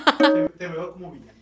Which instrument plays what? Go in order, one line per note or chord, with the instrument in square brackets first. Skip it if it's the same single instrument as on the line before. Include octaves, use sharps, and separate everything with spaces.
[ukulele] D#4 [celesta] C#5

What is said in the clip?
Te, te veo como villano.